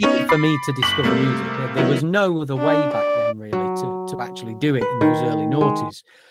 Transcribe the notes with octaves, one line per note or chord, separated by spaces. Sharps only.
B3 C#4 D#4 C#5
B5 D6 A6 C7
F#1 C#6 D6 B6 F#7
C3 G3 A3 A#3
D#3 F#3 B3 E4
D4
D5
F#3
B4
D#3
G#3